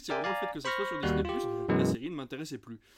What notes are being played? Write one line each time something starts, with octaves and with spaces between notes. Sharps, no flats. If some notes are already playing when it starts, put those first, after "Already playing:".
A#4 D5 E5 G5 G#5
D5 F5 G#5 A#5
C5 B5 C#6 F6 A#6
D#2 G3 F#4 F#6
F4 G4
F#2 B2 E3 G#3